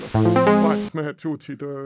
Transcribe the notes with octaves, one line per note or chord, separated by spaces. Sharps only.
A2
F3
C4
G#3